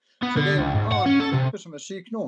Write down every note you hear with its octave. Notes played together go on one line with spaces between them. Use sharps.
B3
D3
C#2
G#2
F#5
C#4
A4
C3